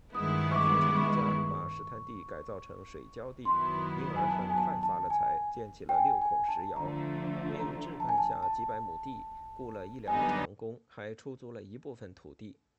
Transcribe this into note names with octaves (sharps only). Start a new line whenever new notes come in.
G2 D#3 G#3 B3 E4 D#6
C#6
D6
C#6
F#2 D#3 F#3 B3 E4 C6
B5
G#5
A5
G#5
A5
A5
G#5
G5
G#5
G#5
A5
D3 F3 A3 A#5
A#5
A5
G#5
A5
A5
F#2 D3 G3 B3 D#4 G#5